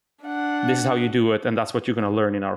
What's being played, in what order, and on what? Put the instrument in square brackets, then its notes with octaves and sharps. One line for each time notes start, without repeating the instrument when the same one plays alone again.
[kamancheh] D4 F#5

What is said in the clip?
this is how you do it, and that's what you're going to learn in our